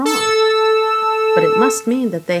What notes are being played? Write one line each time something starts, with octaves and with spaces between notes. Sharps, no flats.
A4 E6